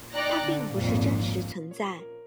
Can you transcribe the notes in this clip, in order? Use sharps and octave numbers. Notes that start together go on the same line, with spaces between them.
D#4 D5 G5 A#5 F#6 A#6
D3
G#1 F2 A#2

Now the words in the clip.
它并不是真实存在，